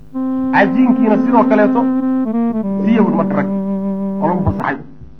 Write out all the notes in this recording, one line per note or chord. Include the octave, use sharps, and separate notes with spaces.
C4
C4
A3
A#3
A3
G3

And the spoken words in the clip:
cajiinkiina sidoo kaleeto siya wuri marka rag oo lagu fasaxay